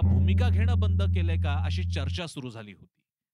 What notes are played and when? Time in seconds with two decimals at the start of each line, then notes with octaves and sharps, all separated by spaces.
0.02 F2 G3